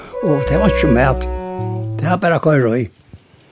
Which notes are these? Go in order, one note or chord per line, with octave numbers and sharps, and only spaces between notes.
B4 C#5
B1
F#3
A2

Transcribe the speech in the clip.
og det var ikke med, det var bare køyre i.